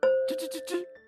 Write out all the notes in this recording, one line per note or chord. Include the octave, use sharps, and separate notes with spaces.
C5